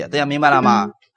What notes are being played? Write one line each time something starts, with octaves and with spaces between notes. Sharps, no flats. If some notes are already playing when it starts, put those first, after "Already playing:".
Already playing: F3 C4
G#4
F4
G#3 G#4